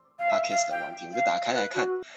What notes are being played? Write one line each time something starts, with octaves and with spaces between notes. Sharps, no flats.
F5
E5
F5
G5
F5
B4
F#4